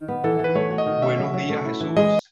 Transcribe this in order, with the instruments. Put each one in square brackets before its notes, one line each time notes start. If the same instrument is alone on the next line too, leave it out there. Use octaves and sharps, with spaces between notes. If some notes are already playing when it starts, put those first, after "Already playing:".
Already playing: [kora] D#3
B3
[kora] E3 [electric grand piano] A4
[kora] E3
[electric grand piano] B4
[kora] A3 [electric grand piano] C#5
[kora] F#4
[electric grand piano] D#5
[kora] D#3
[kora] C#4 [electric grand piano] E5
[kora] F#3
F#3
A3
E4
E3
[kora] G#3 [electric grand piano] D#5